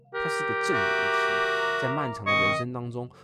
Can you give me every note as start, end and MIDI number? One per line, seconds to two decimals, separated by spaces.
0.14 1.67 67
0.14 2.28 70
0.72 1.95 66
0.72 2.19 76
0.72 2.19 82
0.72 2.19 86
2.27 2.54 47
2.27 2.54 51
2.27 2.54 60
2.27 2.61 75
2.27 2.51 85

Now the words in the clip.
它是一个证明题。在漫长的人生当中，